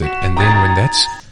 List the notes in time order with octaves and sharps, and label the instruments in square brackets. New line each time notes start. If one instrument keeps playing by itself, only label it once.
[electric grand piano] F#4 B6 E7
[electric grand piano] G5 D#6 G#6 [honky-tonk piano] A#5 A6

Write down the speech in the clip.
it. And then when that's